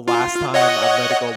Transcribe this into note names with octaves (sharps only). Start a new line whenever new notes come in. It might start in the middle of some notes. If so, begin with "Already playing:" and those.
F4
C#5 D#5 F#5